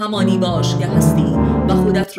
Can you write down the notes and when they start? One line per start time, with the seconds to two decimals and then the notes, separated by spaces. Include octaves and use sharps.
0.13 A#2 F#3 G3 A#3
0.48 D2 B2 D3 F3 F#3
0.84 E2 D3 D#3 G3 A3
1.31 D2 G#2 D3 G3 A#3 C4
1.64 D3 F#3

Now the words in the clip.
همانی باش که هستی و خودت